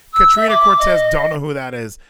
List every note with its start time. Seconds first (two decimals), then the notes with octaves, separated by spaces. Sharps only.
0.13 E6
0.35 E5
0.49 D6
0.79 D#5